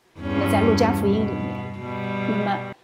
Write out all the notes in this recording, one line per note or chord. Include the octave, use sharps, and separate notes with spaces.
E2 G2 C#4
B2
B2 G3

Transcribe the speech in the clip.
那在路加福音里面，那么